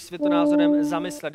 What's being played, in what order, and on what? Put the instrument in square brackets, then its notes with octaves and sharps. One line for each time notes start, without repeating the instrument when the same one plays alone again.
[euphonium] D4